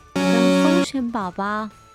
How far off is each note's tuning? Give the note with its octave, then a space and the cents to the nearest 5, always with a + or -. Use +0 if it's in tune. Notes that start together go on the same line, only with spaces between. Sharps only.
F#3 +0 C#4 +10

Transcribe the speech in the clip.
跟风神宝宝